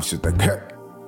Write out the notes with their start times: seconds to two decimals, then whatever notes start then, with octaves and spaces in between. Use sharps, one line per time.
0.24 F2
0.35 G2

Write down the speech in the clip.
все так...